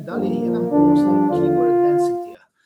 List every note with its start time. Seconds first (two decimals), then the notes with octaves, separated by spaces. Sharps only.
0.11 G2 F3 A#3
0.41 A#2 F3
0.71 E2 D3 F3 D4
1.01 G2 F3
1.30 E2 D3 F3 F4